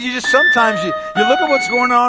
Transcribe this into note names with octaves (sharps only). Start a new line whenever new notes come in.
A6
D#5
F#5
C#7